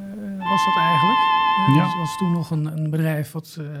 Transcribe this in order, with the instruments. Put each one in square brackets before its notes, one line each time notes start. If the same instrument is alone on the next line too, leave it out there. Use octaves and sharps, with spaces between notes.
[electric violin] A5 C6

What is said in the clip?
was dat eigenlijk. Eh, Ja. Dus het was toen nog een, een bedrijf wat